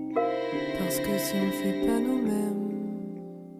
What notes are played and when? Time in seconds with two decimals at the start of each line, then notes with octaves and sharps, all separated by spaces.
0.16 E4 F#4 A#4 C5 F5 A#6